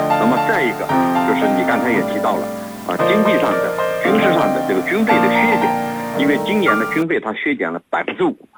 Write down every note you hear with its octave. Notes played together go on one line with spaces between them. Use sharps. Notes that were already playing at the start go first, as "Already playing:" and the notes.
Already playing: D2 D3 F3 D#5 G5
F5 A5
F5 A5
F2 C3 F3 C4 G5 A#5
F5 A5
D#5 G5
D5 F5
A2 G3 D4
A#2 F3 A#3 C5 D#5
C5 D#5
A#4 D5
C5 D#5
D2 D3 F3 A3 C4 D5 F5
D#5 G5
D#5 G5
A#2 F3 A#3 D4 F5 A5
G5 A#5
A5
G5 A#5
G2 D#3 A3 D#4
D6 F6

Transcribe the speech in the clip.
那么再一个就是你刚才也提到了啊经济上的。军事上的这个军费的削减，因为今年的军费它削减了百分之五，